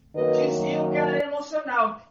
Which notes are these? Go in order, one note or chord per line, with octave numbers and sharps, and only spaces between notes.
F#2 D#3 F#3 A#3 B4 D#5